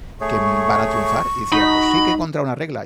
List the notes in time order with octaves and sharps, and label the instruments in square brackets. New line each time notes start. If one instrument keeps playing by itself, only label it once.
[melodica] A3 G#4 C#5 [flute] C#6
[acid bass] D#4 [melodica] F#4 D#5 [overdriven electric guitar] B5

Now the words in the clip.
Que van a triunfar. Y decía, pues sí que contra una regla.